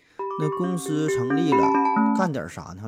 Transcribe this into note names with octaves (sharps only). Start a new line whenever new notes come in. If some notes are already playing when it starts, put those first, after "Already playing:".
G4 B5
D6
G4 D6
C#6
C#4
G4
G4
C#4
G4 B5
A5
C#4 B5
A5
A3